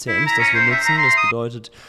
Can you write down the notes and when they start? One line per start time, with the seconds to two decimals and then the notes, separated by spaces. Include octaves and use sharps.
0.08 E4
0.26 A#5
0.39 C#4
0.54 C5
0.71 E5
0.84 A#5
0.98 C6
1.17 D#6